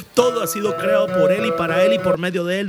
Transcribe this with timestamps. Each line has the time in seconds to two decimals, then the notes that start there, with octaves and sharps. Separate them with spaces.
0.17 E3
0.66 E3
0.78 F#3
1.08 F#3
1.38 E3
1.68 F#3
1.99 F#3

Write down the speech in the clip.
Todo ha sido creado por Él y para Él y por medio de Él.